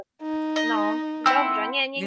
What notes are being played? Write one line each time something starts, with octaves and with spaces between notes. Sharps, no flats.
D#4
D#5
C4 E4 F#5 C6 E6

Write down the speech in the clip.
No, dobrze, nie, nie, nie.